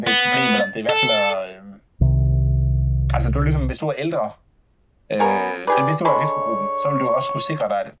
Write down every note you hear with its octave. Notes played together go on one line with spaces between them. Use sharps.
B3
A4
C2 C3 D#3
B3 A#4 C#5 G#5
G4 G#4 B4 D5
D3 G#3 C#5 B5